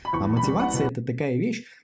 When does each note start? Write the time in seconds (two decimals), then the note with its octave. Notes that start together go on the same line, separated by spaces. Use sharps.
0.05 B5
0.13 E2 C#6
0.37 B5
0.43 G3
0.60 F#5
0.74 B2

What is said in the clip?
А мотивация это такая вещь,